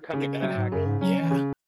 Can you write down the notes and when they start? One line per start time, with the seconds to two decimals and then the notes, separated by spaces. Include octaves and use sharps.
0.13 C#3
0.42 F#3
0.57 G#2
0.72 F#2 C#3
0.86 G#2
1.01 F#3 C#4
1.22 E3
1.31 C#3